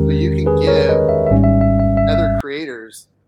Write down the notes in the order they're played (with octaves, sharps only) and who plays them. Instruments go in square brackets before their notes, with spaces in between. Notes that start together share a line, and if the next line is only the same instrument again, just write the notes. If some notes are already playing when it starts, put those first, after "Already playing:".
Already playing: [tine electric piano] E2 D#3 G#3 C#4 G4 A#4
G#4 B4
A#4 C#5
B4 D#5
E5
E5
G#1 G#2 G3 C#4
E5
E5
E5
E5
E5